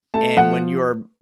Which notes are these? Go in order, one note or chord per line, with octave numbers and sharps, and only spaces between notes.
A3 A5
F3 F#5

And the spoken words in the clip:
And when you're